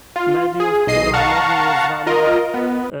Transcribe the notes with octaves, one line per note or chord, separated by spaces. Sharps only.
F4
G#4
B1 D#5 C7 D#7
F5 F#5 A5 A#5 C#6
F4 A#4 D#5
B3